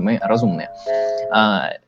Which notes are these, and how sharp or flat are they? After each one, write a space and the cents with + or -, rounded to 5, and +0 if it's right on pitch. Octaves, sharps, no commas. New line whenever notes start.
D5 +0 F5 -35
G#4 +0 C5 -15 E5 +10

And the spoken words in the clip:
мы разумные. А,